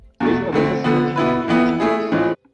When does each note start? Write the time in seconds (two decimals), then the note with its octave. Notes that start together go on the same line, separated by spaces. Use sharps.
0.20 E2 B2 A3
0.52 F2 D3 A3 C4
0.84 D3 F3 B3
1.16 B2 B3 E4 B4
1.48 F2 E3 B3 E4
1.80 A3 E4 G#4
2.12 A2 E3 G#3 C4 F4